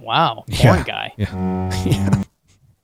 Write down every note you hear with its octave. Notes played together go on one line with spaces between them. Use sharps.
F#2
G2